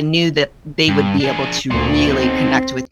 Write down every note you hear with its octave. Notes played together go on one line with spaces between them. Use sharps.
G2
D4 G#4
D2 A#2 D5 C6
B3 C4 D#4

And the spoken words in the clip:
knew that they would be able to really connect with